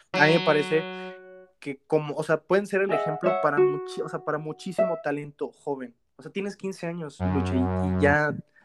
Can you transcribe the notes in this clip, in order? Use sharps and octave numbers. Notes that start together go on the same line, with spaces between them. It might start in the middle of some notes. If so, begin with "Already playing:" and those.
F#3
G#4 D#5 E5 F#5
C#5 E5 F#5
F#4
E5
F#2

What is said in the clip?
a mí me parece que como, o sea, pueden ser el ejemplo para, muchi o sea, para muchísimo talento joven. O sea, tienes 15 años, Luche, y, ya,